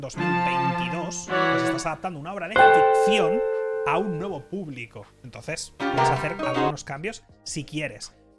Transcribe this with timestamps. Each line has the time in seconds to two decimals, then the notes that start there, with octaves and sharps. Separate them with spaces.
0.16 F3 A5
1.28 E3 F#4 C#5 D5 F#5
2.56 A4 C5 G5 F#6
5.80 G3 C#4 F4 G4
5.97 C3 A3 B3 G4 A#4
6.16 G3
6.39 D#4 C#5
6.54 C#4 D#4 F#4 G#4 C5